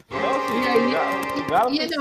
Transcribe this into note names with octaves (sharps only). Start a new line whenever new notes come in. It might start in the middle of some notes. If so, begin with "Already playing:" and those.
C#4 G4 G#4 A#4 C5 D5